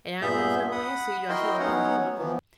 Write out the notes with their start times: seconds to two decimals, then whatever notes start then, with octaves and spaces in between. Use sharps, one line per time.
0.22 G2 A#2 B3 G#4 E5 G6
0.72 F#5 B5 D#6
1.29 E4 F#4 A#4 D#5 G5 C6
1.59 F#3 B3 C#4 D#4 C#5 F#5
2.19 E3 F3 B3